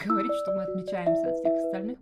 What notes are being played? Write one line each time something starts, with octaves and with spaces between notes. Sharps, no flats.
E4 E6
D5
D5
F#4
D5
E4 E5
B4
E4 E5
B4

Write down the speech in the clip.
говорить, что мы отличаемся от всех остальных,